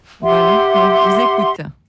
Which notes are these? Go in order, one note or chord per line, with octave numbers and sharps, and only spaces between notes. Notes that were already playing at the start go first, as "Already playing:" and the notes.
G4 E5 F#5 C6